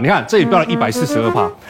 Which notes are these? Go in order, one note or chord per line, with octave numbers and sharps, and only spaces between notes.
A#3
A#3
B3
D4
F4
G#4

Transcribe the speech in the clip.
你看这里飙了一百四十二帕，